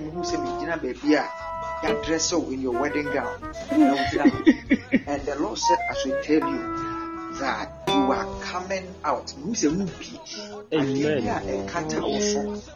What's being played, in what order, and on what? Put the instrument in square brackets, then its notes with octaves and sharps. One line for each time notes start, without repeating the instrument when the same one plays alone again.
[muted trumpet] F4
[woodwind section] E5 B5
[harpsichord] A3 D4
[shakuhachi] F4
B4
B4
B4
D#4
E5
E5
F5
F5
C#5
G4
[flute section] A#5
F5
C#5
C#5
[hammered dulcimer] E4
[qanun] G3 D6
[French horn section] G#3
G#4
G#2
G2
D#3
G#3